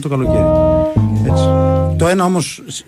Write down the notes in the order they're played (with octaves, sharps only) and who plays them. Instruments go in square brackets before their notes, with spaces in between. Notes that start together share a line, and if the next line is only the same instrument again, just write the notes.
[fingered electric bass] B1 E2 [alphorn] D#4
[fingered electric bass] A1 G#2 A3
[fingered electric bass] F2 D#3 [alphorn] C4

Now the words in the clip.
το καλοκαίρι. Έτσι. Το ένα όμως,